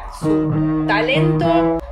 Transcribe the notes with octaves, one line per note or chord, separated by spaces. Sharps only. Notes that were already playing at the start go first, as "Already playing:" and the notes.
D#3
D#3
D#3
E3